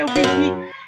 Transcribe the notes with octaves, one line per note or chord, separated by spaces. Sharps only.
B3
F#3
F#2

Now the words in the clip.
Eu vivi